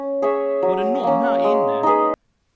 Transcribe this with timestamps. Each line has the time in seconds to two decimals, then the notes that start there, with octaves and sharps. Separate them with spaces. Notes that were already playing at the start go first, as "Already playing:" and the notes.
Already playing: C#4
0.22 G#4 C#5 E5
0.62 F#3
1.03 A#3 C#4
1.44 G#3
1.83 D#4 G#4 B4